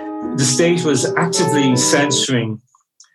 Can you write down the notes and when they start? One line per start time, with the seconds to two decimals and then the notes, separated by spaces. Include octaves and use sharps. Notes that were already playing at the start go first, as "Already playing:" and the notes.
Already playing: D#4 G#4
0.22 B3
0.60 F#4
0.97 G3
1.34 F#3 A4
1.71 D#3 B4
2.07 A3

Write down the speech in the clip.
the state was actively censoring